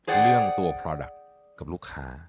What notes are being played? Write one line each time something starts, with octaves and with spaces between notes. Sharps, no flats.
G#4 C5 D5 F#5 G5